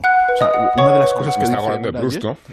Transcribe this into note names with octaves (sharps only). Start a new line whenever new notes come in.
F#5 F#6
B4
D#5 D#6
F#5
C#5 F#5 C#6
B4
F#5
F#5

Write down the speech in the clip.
O sea, una de las cosas Me que está dice de Proust, ¿no?